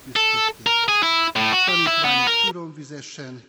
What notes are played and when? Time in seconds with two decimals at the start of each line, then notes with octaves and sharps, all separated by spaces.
0.16 A4
0.66 A#4
0.88 G#4
1.03 E4
1.36 A2
1.52 F#4
1.69 G4
1.87 E4
2.04 B3
2.27 A#4